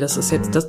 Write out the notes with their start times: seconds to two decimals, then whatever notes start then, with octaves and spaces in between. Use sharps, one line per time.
0.11 F#2
0.30 G#2